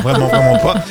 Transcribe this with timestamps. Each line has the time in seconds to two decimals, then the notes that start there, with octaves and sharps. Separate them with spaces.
0.10 B4
0.16 A4
0.21 F4
0.27 E5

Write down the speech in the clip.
vraiment, vraiment pas.